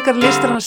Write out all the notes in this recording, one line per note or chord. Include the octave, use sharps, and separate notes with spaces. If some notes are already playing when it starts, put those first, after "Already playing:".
Already playing: C4 D5
D3 G3 C4 F5